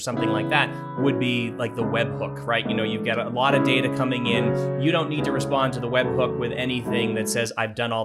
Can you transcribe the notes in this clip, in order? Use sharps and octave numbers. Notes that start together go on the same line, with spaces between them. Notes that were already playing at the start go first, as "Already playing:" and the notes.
C#3 E3 B3 E4
B2 F#3 C#4 E4
C#2 C#3 G#3 D4
G#2 E3 A3 D4
C#3 G#3 C#4 E4
C#3 F#3 C#4
D2 C#3 G#3 C#4 E4
E2 C#3 F#3 A3
G#2 F#3 A3 E4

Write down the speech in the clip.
something like that would be like the webhook, right? You know, you've got a lot of data coming mm-hmm. in. You don't need to respond to the webhook with anything that says I've done all